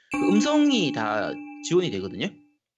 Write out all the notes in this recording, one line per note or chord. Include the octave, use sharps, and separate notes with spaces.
D4 D7 E7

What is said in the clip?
그 음성이 다 지원이 되거든요.